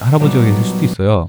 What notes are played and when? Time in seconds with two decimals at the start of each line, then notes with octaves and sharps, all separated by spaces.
0.20 A#2 F#3 G3 B3 D4 D#4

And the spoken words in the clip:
할아버지가 계실 수도 있어요.